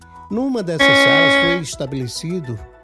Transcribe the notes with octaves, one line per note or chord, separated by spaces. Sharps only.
C#4